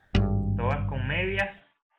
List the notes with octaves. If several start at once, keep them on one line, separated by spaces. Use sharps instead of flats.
G#1 G2